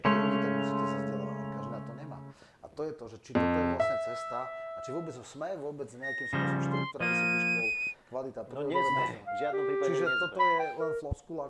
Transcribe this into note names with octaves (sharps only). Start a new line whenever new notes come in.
C#3 G#3 A3 C#4 C6 F7
F2
E5
A#6
C#3 F3 G3
C6
F3 A#3 D#7
B5
F5
G4
F6
B5
G5
A#4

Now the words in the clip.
príjmy, tak musíte sa vzdelávať, ale každý na to nemá. A to je to, že či toto je vlastne cesta a či vôbec sme vôbec nejakým spôsobom štruktúra vysokých škôl, kvalita. No nie sme, v žiadnom prípade Čiže nie sme. toto je len floskula,